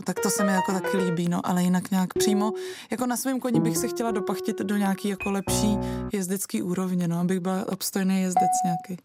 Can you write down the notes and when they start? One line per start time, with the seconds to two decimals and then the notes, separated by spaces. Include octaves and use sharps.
0.17 A#4
0.39 D#5
0.57 A#5
0.70 F3
0.84 B4
0.98 A#4
2.16 F#4
3.54 E3
3.76 F4
4.07 F#4
5.20 D#7
5.47 B1
8.37 F#5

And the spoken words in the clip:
Tak to se mi jako taky líbí, no, ale jinak nějak přímo, jako na svém koni bych se chtěla dopachtit do nějaký jako lepší jezdecký úrovně, no, abych byla obstojný jezdec nějaký.